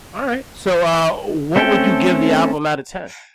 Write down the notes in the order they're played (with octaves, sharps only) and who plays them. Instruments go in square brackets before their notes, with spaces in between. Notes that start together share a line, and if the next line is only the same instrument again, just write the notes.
[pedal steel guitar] A3 C4 C#4 A4 G5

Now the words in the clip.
all right. So uh, what would you give the album out of ten?